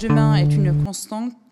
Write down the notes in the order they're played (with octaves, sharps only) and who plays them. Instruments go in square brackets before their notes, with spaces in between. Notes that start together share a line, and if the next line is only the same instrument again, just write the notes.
[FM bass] D3